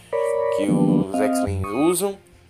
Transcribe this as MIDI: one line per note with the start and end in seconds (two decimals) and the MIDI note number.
0.13 0.64 70
0.13 0.64 73
0.13 0.64 74
0.13 0.64 83
0.68 1.02 51
0.68 1.02 53
0.68 1.02 54
0.68 1.02 58
0.68 1.02 59
0.68 1.02 62
1.14 1.45 60
1.14 1.45 75
1.14 1.45 77
1.47 1.63 42
1.64 1.92 85
1.64 1.92 87